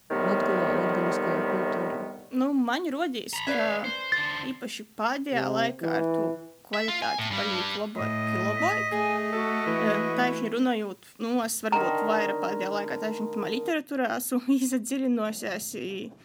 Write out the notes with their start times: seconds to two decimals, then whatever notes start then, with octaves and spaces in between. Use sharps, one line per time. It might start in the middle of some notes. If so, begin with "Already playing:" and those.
0.11 A2 C3 D#3 G3 B3
3.33 A#5 B5
3.47 C#4 B4 D5 E5 F5
3.84 C5
4.12 D3 C5 A6
5.33 C3
5.82 E3
6.74 E5
6.88 F4
7.02 G#5
7.18 A2
7.30 G2 G3
7.97 A2 D#5
8.57 B6
8.92 A3 G#4 G#5
9.32 F#4 A4
9.66 E3
11.72 D3 D#3 A#4 A#5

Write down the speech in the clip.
latgulā, latgaliskajā kultūrā? Nu, man rodīs, ka īpaši pēdējā laikā ar to kvalitāti paliek labāk, labāk. Taisni runājot, nu, es varbūt vairāk pēdējā laikā taisni tamā literatūrā esmu iedziļinosies.